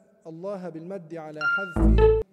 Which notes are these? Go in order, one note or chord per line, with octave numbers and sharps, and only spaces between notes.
F6
A1
A4